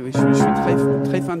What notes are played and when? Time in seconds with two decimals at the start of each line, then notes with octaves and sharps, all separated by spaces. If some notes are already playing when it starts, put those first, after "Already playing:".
0.15 C#3 G#3
0.40 C#2
0.66 C#3 G#3
0.91 C#3